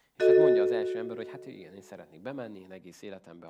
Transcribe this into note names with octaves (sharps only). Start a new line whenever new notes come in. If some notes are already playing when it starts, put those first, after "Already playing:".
F#4 A4 D#5